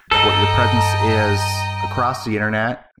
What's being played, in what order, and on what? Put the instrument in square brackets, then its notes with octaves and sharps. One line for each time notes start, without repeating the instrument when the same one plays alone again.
[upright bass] G2 [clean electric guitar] A4 [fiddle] D#5 G5 [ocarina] A#5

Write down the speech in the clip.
what your presence is across the internet,